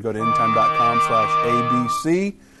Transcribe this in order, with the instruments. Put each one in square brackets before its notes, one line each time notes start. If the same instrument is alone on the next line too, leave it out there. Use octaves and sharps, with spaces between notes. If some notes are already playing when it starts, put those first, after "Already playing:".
[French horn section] D#3 [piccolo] D6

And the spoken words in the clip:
Go to endtime.com slash ABC